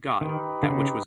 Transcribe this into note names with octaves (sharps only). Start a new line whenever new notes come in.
D#3 D#4 G4 B4
D3
C#3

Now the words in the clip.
God. That which was